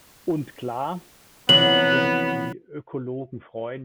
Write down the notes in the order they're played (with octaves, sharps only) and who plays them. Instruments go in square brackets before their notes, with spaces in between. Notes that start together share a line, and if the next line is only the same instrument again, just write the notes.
[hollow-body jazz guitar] F2 C3 E3 [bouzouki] F#3 [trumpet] B3 [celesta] F#7